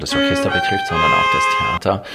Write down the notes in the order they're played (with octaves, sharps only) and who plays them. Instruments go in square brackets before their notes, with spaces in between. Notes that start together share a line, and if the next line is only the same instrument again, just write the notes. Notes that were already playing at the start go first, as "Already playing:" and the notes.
[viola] C#4
G5
G#4 C5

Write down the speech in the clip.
das Orchester betrifft, sondern auch das Theater.